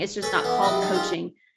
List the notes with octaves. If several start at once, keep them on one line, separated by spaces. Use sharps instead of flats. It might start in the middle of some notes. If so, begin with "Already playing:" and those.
A4 B4 C#5 G#5 B5
E3 B3
C3 F#3 C4 E4 B4 D#5
G3 D4 D#4
C4 F4 G4 G#4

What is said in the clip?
It's just not called coaching.